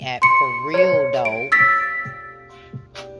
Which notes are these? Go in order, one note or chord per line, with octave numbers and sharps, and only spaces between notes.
C6 C#7
C#5 C#7
D7
E6 A6 B6